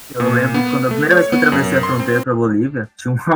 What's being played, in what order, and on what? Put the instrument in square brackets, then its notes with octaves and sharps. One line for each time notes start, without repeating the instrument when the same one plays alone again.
[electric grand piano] A#2
B3
A3
C#5
B3
F#2
C6
C4